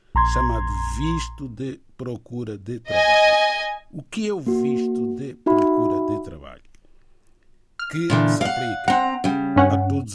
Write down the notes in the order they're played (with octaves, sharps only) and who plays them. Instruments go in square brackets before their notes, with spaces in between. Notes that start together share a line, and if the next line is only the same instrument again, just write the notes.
[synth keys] A#1 A#5 C6 G#6
[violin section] D#5 G#5
[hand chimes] A#3 F#4
D#4 F#4 E5 B5
[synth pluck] F6
[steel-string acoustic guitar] A#2 D3 E3
F5 F#5
[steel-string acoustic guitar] C4 A#5 [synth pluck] F#5
[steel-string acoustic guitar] C#3 G3
[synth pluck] G2 C#4 F#5